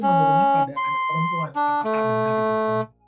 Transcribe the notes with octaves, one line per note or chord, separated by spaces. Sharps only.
C#4
C6
D4
A3